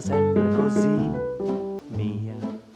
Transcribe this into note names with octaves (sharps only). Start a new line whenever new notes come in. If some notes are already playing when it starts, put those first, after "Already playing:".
A4
G#3
G#3
G#3
D2
B4
G3